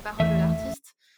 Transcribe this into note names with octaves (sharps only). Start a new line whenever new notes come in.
E2 E3 A3 E5